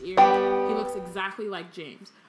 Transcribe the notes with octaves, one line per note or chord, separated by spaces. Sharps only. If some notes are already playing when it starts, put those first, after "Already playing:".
G3 B3 G4